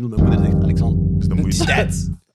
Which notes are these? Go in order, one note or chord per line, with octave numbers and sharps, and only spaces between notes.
G1 F2 D#3 G3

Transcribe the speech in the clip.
Mijn moeder zegt, Alexander, Dus dan Het moet is je... tijd. naar